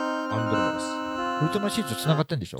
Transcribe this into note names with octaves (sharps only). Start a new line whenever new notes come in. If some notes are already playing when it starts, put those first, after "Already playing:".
Already playing: C4 D#4 F6 G6
D#4 G6
F#6
F6
E6 F#6
C4
F4
C4
G#4 F6 G6